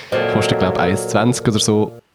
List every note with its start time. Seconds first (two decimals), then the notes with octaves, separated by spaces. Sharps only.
0.12 A#2 F#3 A4 C5 D5 D#5